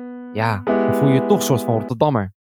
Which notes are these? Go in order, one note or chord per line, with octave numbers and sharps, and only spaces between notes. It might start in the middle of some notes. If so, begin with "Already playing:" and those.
Already playing: B3
G#3 B3 E4 G4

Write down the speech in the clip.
ja, dan voel je je toch een soort van Rotterdammer.